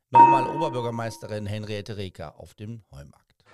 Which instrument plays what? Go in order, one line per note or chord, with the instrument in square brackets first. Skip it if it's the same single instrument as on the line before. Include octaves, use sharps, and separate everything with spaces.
[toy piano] E4 A#5